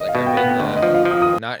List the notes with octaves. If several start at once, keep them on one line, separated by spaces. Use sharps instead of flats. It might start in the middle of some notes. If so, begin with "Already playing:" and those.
Already playing: D#5
F5
B2
G5
B3
D2
D#5
F3
F5
F3
D#6
D#6